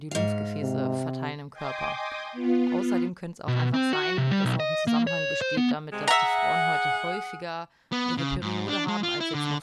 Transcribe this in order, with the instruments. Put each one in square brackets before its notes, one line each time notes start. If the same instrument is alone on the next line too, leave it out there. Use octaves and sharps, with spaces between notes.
[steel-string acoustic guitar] G#2 F5
[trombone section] C3
[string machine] D#5 G5 G#5 C6 D6 D#6
B3 F4
[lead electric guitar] B2
C4
F#4
C3
G3
B1
D#5
A#3
C#5
C5
B3
[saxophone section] C3 G#3
[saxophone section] G#4 F#5 [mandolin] E5 A#5
[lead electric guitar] B3
C#3
G#2
D4
G#3
F4
E4
D3